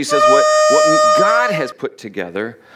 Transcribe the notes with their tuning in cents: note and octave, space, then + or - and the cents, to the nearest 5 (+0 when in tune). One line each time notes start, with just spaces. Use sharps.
D#5 -25